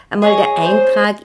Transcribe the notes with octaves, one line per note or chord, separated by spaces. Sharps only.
G#4 C#5 D#5
C5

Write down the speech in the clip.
einmal der Eintrag